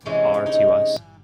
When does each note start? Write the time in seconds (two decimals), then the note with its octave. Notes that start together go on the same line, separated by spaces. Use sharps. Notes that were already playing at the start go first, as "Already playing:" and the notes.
0.06 C3 E3 G#3 C#4
0.46 D#4